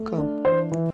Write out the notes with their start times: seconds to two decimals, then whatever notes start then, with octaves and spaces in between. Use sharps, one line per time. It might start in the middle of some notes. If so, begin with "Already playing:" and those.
Already playing: A3
0.18 D4
0.45 E3 C5
0.72 E3